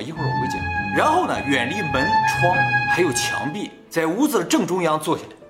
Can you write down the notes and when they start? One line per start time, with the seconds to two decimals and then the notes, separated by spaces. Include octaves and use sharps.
0.17 C3 A5
0.32 G2
0.36 F#2
0.46 G#5
0.56 F2
0.76 G2
1.06 F#2
1.35 G2 G#5
1.65 G#5
1.90 A2
1.94 G#2 A5
2.14 C3
2.24 G#5
2.34 C3
2.49 A#2
2.54 B2 G#5
2.83 B2
3.13 A#2 G#5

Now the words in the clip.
一会儿我会讲。然后呢，远离门窗还有墙壁，在屋子的正中央坐下来。